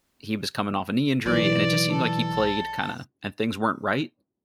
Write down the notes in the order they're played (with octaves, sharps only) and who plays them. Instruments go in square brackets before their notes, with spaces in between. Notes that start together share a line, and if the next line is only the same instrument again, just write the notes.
[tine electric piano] B1 E3 [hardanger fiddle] D5
[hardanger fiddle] A4